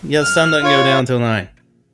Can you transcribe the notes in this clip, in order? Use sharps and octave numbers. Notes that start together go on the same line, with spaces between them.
F6
F4 C#5